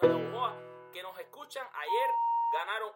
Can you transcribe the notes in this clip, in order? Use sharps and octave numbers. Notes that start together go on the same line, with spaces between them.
B2 E3
A#5